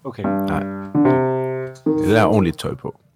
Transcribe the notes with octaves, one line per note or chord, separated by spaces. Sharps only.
G2
D3
C3
D#3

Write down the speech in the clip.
Okay. Nej, okay. Det er ordentligt tøj på.